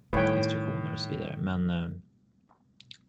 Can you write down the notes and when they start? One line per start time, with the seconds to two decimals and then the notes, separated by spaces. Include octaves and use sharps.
0.13 A2 D#3 G3 B4 C#5 G5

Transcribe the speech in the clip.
instruktioner och så vidare. Men. Eh,